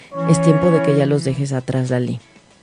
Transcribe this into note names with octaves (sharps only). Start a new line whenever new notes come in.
E3 C#4 C#5